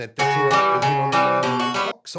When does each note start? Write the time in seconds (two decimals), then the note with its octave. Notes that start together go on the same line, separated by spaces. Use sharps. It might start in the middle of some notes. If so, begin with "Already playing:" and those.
0.19 C#3 F#4
0.51 E3 G3
0.82 C#3
1.12 E3 G3
1.43 B2 G4
1.59 F#4
1.74 G3 B3 F#4